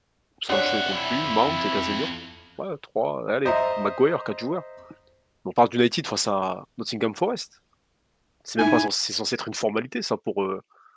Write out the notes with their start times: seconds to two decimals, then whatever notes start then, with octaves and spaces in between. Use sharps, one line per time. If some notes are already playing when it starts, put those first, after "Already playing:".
0.49 F2 D3 C#5 E5 F#5
0.94 E4
3.45 C5 D#5 E5 A#5
8.59 D#4 E4 G#5